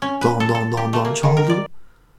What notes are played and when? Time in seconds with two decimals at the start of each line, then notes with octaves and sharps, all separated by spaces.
0.02 C#4
0.21 B4
0.40 A4
0.55 A4
0.77 G4
0.93 A3
1.05 A#3
1.23 D#3
1.37 A#4
1.50 D5